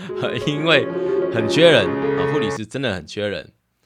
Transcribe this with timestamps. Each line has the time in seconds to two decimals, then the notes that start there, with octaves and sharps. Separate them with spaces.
0.09 G#3 F#4
0.25 G#3
0.42 C#4
0.57 F3
0.73 C#4 G4
0.90 F3
0.95 F#4
1.06 F3 G4
1.17 F#4
1.22 C#4
1.38 C#2 F4
1.54 C#3
1.59 F#4
1.69 C#3
1.81 C#2 G#4
2.02 C#3 A4
2.18 C#3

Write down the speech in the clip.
因为很缺人。好，护理师真的很缺人。